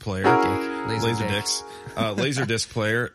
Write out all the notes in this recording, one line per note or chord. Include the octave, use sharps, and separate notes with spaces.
C#4 E4 F#4 G#4 A#4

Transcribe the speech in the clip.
player. Dick. Laser laser dick. discs. Uh, laser disc player.